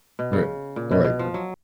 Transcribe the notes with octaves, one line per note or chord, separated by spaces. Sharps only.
B2
C#3
A#2
B2
B2
F3
F#3